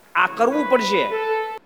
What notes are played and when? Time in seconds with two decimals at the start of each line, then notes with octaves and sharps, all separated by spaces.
0.23 C#3 E3 A3 C#5
0.52 B4
1.11 A4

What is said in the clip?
આ કરવું પડશે.